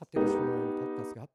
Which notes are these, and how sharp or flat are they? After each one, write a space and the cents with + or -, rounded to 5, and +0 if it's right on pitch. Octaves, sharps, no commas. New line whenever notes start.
B3 -15 D#4 +0 G4 +0